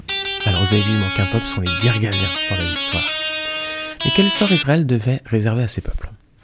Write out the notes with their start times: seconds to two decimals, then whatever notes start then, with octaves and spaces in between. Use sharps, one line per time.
0.09 G4
0.25 G4
0.40 G4
0.56 F#4
0.71 C#4
1.66 C#4
1.81 C#4
2.12 C#4
2.36 D#4
2.60 D4
2.76 C#4
2.92 D4
3.07 D#4
4.01 E4
4.35 C#4
4.47 D4